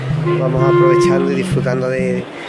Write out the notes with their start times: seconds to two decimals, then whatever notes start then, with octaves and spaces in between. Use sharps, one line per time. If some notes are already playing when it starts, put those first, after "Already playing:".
Already playing: C3
0.10 D#3
0.25 F4
0.57 C#3 F4
1.04 F#3
1.51 C#3
1.99 F#3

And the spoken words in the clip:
vamos aprovechando y disfrutando de,